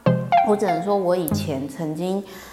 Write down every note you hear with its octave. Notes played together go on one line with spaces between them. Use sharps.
C3 F3 G#3 C5
F5
G5
F5
G2 D#3 G#3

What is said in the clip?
我只能说，我以前曾经，